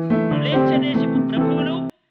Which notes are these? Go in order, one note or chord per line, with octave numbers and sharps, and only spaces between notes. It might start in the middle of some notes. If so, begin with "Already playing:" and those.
Already playing: E3
A3 E4
D3
C4 G4 C5
C3
E3 A3
C3
E3 C4 A4
C3